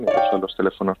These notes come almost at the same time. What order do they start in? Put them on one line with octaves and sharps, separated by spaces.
D5 C#5 F5 G5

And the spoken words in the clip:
ni el uso de los teléfonos